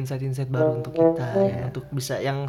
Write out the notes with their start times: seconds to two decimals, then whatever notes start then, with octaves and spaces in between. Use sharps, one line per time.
0.57 D#3
0.96 E3
1.34 G3